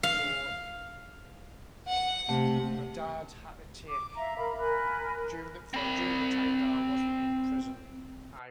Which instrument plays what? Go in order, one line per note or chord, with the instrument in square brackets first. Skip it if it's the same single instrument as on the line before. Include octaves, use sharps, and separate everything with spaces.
[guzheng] F5
[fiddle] F#5
[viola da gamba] C3 [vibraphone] A3
[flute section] D6
E5 F5 A#5
A#4 F5 B5
A#4 G#5 B5 F#6
[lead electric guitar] C4 B5